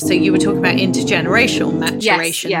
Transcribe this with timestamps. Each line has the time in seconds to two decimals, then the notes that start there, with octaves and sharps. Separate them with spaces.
0.02 G#1 G#2 D#3
0.33 C#2 C3 F3 A#3
0.64 B2 G#3 C4
0.94 F#1 F#2 D3
1.25 F#2 D#3 G#3 C#4 F#4
1.56 G2 D3 G3 B3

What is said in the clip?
So you were talking about intergenerational maturation yeah.